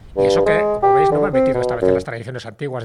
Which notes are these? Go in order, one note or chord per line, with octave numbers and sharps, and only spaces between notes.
G2
G#3
G4
D3
C4
B2
F#2